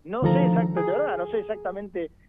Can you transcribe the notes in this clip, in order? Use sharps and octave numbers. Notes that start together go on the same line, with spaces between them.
D2 D#3 F3 A4 A#5
G#4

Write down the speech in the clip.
No sé exacto, de verdad, no sé exactamente